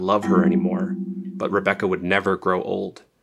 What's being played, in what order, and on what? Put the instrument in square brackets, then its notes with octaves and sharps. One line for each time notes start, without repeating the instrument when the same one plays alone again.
[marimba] F#3 G3 B3 E4 F4